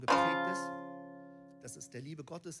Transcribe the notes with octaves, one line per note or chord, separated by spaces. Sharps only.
C#3 F3 F4